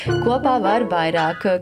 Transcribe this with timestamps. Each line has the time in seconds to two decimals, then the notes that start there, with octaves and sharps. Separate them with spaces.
0.05 E2 A#2 D3 F4 F#6
0.43 D4
0.64 E4 A4 B4 C#5
1.16 D#6 F6 F#6 G#6 A6 B6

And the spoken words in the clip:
Kopā var vairāk.